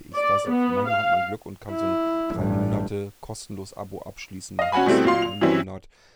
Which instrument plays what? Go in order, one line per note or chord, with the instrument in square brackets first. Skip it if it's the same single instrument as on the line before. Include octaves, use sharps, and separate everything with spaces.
[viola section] D5
B3
F5
[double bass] E4
A1 G2
[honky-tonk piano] D#5 F5
C#4 F#4 F#5 G#5 B5
B2 G3 A3 C4 E4
A#2 F#3 F5 C6
F7
E3 F#3 G3 C4 C#4 E4